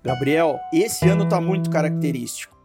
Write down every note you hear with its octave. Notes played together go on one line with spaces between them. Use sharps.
F#5
E3